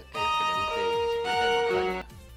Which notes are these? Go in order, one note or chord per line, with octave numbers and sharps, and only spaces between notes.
D#5 A#5
A#4
A#4 F#5
F#3 F#4